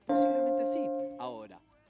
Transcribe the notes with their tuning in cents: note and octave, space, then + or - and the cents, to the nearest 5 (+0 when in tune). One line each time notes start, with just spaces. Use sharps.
D4 -25 C5 +30 F5 +0